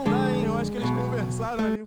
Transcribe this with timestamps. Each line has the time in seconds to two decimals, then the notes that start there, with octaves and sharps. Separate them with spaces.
0.05 F2 D3 G#3
0.82 B1 B2
1.59 A3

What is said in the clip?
não dá, hein? Eu acho que eles conversaram ali.